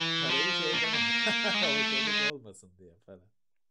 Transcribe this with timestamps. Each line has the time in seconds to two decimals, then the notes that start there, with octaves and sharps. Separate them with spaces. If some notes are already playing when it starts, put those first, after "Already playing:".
Already playing: E3
0.30 F3
0.74 A#3
0.84 A3
0.93 A#3
1.54 G#3
1.62 A3
2.07 G#3